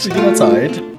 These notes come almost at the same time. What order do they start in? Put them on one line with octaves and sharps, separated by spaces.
F#4 A3 F4